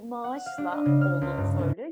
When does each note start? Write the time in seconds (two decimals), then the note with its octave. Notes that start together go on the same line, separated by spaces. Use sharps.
0.24 F#5
0.46 F5
0.58 D4
0.72 D#5
0.86 C#3
1.01 F6
1.21 C#2
1.37 G2
1.59 C2